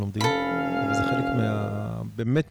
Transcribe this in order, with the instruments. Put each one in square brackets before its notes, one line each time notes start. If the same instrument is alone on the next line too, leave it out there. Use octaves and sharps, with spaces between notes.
[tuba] F1 [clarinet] C#4 [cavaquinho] A4 B5 [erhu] F5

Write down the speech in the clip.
לומדים, מהמם. וזה חלק מה... באמת